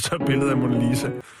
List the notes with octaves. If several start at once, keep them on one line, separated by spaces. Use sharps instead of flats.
D2 C#3 E3 C#4
D4
D4
C#4
B2 B3